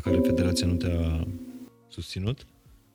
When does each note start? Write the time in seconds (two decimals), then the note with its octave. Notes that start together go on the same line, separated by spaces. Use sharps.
0.05 B3 C4 E4 G4 C5 C#5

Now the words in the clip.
care federația nu te-a susținut?